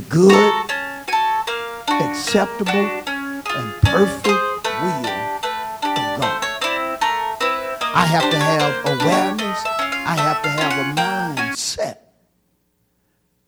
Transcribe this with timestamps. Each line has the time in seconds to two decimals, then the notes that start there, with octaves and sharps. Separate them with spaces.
0.29 F#4 A4 A#5
0.69 C#4 A5
1.08 F#4 A4 G#5
1.47 A#3 F5
1.88 D4 F#4
2.27 A#3
2.66 D4 F#4
3.07 C#4
3.46 F4 G#4
3.85 C#4 D5
4.24 F4 C5
4.29 G#4
4.64 A3 B4
5.04 D4 G4
5.43 A3 B4
5.82 D4 G4
5.96 D5
6.22 A3 C5
6.42 C#5
6.61 C4 E4 D5
7.01 A3 A#4
7.41 C4 E4 B4
7.81 A#3 D#5
8.01 A#4
8.20 D4 G4 C5
8.31 D5
8.41 C#5
8.59 A#3 C5
8.86 B4
9.00 D4 G4
9.12 C#5
9.38 A3 D#5
9.65 E5
9.79 C#4 F4
9.92 F5
10.17 A3 E5
10.44 F5
10.58 C#4 F4
10.70 F#5
10.97 A#3 G5
11.37 C#4 F#4 G#5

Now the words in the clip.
good, acceptable, and perfect will of God. I have to have awareness, I have to have a mindset.